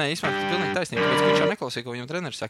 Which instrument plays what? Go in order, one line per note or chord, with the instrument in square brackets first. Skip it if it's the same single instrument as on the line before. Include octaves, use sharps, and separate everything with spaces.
[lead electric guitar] G2 G4
[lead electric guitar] F#2 D3 [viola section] A#4 D5 B5